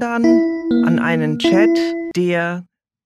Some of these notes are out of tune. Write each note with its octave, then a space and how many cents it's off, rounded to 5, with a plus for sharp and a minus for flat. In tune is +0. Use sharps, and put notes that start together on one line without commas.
E4 +0
A#3 +35
E4 +30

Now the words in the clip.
dann an einen Chat, der